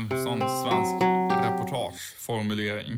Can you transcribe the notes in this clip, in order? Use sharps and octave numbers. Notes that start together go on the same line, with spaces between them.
C3
C4
F#3
F#3
G4